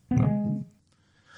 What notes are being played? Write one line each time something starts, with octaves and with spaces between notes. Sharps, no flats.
B3
C3
G#3